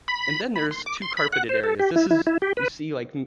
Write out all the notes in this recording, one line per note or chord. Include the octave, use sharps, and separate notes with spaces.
B5
B5
C6
D6
C6
B5
F#5
C5
A4
G4
E4
E4
E4
G4
B4